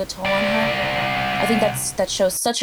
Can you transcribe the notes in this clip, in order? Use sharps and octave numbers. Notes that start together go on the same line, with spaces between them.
C2 D5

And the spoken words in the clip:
a toll on her, I think that's that shows such